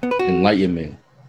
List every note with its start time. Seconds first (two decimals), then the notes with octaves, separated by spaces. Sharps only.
0.03 B3
0.11 B4
0.19 F#4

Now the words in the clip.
enlightenment.